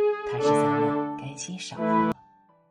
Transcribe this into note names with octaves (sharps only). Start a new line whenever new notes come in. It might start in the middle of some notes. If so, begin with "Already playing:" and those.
Already playing: G#4
D3 A3 D4 A4
E3 A3 E4 B4